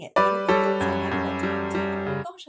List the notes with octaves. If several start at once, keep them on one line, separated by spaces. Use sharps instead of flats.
G3 B4 D5
G3 A4 C#5
F#2
F#2
G3
G3
C#3